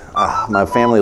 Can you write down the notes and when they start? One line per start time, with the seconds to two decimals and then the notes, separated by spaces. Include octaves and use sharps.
0.16 D6
0.34 E6
0.53 F6
0.71 B5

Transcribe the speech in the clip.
Ah, my family